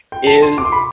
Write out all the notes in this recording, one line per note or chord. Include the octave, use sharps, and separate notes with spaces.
G5
A5
C6
D6
C6
B5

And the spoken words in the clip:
is